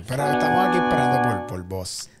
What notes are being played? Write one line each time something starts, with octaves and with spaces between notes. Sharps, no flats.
B3 D4 F#4 D5 F#5 G#5